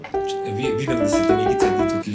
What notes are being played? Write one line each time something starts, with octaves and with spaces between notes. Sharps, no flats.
G4
A4
E4
D4
E4
F#4
G4
F#4
E4